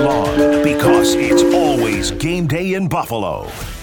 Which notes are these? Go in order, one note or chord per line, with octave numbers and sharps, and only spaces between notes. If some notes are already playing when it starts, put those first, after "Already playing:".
Already playing: D4 A4 D5 F6
D4 A4 D5
D4 F4 C5
D4 F4 C5